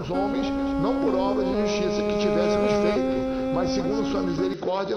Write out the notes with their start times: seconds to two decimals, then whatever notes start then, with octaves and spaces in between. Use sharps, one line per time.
0.14 C#4
1.08 C4
1.55 G#3
2.97 C4
3.84 C4
3.92 C#4
4.15 C#4
4.38 C#4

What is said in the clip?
os homens, não por obras de justiça que tivéssemos feito, mas segundo sua misericórdia,